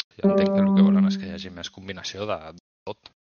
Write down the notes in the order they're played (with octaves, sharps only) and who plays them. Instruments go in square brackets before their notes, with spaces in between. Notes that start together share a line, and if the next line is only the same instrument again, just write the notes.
[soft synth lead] G3